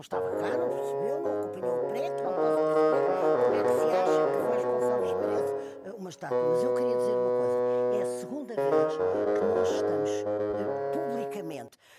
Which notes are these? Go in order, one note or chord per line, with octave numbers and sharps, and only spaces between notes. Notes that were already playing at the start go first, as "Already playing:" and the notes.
F#2
G#2
B2
C#3
G#2
B2
C#3
F#3
D#3
D#3
D#3
C#3
F#3
D#3
B2
G#2
B2
D#3
F#3
D#3
C#3
G#2
B2
B2
B2
F#2
G#2
C#3
B2
C#3
D#3
F#2
G#2
G#2
F#2
F#2
G#2
G#2
G#2
G#2
C#3